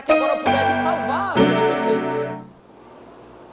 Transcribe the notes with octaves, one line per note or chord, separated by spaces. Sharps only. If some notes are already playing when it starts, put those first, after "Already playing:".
D#4 D#5 F5 D#7
G1 G5
C3 F#3 A3 D4